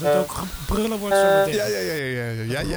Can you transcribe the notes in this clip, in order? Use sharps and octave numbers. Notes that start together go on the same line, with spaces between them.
D3
G3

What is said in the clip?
het ook brullen wordt zo meteen. Ja, ja, ja, ja, ja, ja, ja.